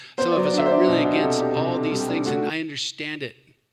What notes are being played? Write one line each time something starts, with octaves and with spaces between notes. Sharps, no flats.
B3 C5
D5
F#3
D5
D4 E5
C5
D4 D5
B2
B2
G4
C3 A4
D4 G4
C3
C3 A4
G3
G4
D4
A3 F#4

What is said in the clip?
Some of us are really against all these things, and I understand it.